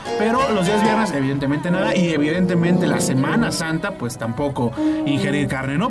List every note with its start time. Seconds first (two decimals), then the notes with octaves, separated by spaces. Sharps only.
0.05 A#4 F5 G#5
0.39 B4 D#5 F5
0.66 A4 C5 D#5 G5
0.85 B4 G5 G#5
1.67 D2 C#4 D#4 E4 C5
2.13 A#2
2.58 D#3 F3 F#3 A3 B3
3.21 D#3 G3 B3 D4
4.77 D#4
5.16 G3